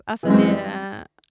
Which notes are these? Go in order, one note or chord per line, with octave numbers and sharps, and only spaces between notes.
F#2 E3 G#3 C4